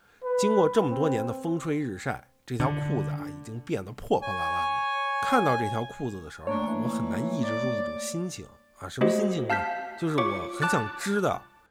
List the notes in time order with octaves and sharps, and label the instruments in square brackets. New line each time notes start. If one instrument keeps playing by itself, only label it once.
[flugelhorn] B4
C4
[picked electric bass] D3
[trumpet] C#5 [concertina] G#5
[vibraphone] A3 A#3 [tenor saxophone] D4 [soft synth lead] C#5
[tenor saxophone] E3
D5
[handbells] A3 F#4 G4 C5 D#5
F5 A5 F6 G6 B6
F4 C#5 C#6 D6 C#7
A5 D6 F#6 A6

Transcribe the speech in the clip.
经过这么多年的风吹日晒，这条裤子啊已经变得破破烂烂的。看到这条裤子的时候啊，我很难抑制住一种心情啊，什么心情呢？就是我很想知道